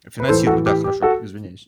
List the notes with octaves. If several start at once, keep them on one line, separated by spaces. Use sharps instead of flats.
B4
A2 E3 A4 C5
F#4 A4
G4
G4
F#4 A4